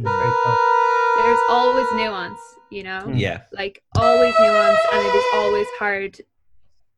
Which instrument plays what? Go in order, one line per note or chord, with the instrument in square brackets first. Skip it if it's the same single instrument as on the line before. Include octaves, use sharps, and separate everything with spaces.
[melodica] A#4 B4
[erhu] E5
B4